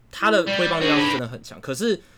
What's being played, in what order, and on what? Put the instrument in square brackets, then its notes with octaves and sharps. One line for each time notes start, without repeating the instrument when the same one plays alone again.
[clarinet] E4
[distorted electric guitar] G3 [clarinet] D5
[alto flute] D4 [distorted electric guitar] F#4 G#4 [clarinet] C5
[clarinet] D#4 [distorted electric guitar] G4 B4